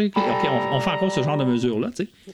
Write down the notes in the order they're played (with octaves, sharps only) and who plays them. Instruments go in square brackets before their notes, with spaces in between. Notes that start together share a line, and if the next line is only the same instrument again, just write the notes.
[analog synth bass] G3 [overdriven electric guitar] G4 A4 [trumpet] A#5 [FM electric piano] B5